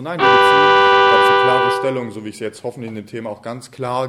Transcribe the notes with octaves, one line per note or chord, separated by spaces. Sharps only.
G4 B4